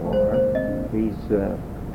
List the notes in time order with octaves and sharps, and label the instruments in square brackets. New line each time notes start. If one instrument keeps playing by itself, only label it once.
[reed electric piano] A3
[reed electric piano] G#3 [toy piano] C5
[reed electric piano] A#3 [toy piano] C5
[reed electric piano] C4 [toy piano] D#5
[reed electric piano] D4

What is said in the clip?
War. He's, uh,